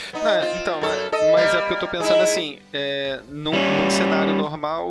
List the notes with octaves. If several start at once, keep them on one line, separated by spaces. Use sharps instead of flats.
B3 D#4
C4 F4
F#2 A4
A4 D#5
G3 A#3
G#3 D#4 E4
G3 C#4